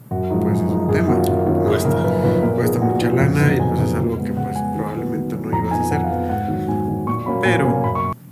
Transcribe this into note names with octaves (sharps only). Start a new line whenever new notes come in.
F#2 F#4
F3 G#3 D#4
F#2
F3 G#3 D#4
F#2 G#4
D#3 A#3 C#4 F4 F#4
F#2
D#3 A#3 C#4 F4
F#2 G#4
C#3 F3 A#3 D#4 A#4
F#2 B4
C#3 F3 A#3 D#4 B4
A#2 A#4
F3 B3 D#4 G#4
A#2 F#4
F3 B3 D#4 F#4
F2
C#3 F#3 B3 D#4 F#5
F2 G#5
C#3 F#3 B3 D#4
C#3
G#3 B3
C#3 F#5
G#3 B3 G#5
D#3
F#3 B3
D#3
F#3 B3
F2 A#5
F3 B3 D#4 G#5
F2 F#5
F5
F3 B3 D#4
G#2 F#5
D#3 F#3
G#2 G#5
D#3 F#3
A#2 C#6
F#3 A#3 C#4 B5
A#2 G#5
F#3 A#3 C#4 G#5
F#2 B5
C#6